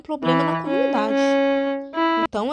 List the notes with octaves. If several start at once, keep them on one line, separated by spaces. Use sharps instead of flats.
E3
C#4
C#4
E4